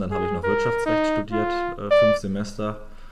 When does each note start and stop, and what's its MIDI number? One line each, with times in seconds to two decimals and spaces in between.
0.11 0.38 68
0.44 0.84 70
0.85 1.20 63
1.32 1.73 65
1.91 2.14 74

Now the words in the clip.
Dann habe ich noch Wirtschaftsrecht studiert, äh, fünf Semester.